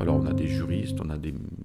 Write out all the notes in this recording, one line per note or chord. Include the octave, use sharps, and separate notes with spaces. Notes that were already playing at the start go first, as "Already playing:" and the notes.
G2 D3 C4 C5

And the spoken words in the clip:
Alors on a des juristes, on a des